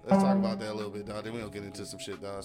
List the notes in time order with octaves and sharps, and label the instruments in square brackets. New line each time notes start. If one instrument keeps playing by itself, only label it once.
[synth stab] G3